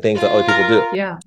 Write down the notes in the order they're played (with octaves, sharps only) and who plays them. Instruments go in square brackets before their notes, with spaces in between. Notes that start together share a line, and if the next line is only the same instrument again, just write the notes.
[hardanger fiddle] F4
[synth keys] A#4